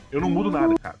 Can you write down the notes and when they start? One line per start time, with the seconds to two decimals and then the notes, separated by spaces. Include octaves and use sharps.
0.23 C#4
0.33 D4
0.59 E4